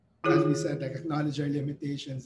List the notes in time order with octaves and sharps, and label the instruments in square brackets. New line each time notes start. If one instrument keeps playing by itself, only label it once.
[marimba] D#3 E4 F4 G#4 C#5 D#6